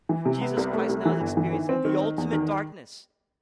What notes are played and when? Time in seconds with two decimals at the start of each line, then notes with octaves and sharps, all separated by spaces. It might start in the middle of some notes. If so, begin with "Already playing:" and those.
0.09 E3
0.25 C3
0.41 B3
0.57 C2
0.73 A3
0.89 C2
1.05 E3
1.21 G1
1.37 E3
1.53 D#3
1.69 C4
1.85 D#3
2.01 D#4
2.18 E2
2.32 D#3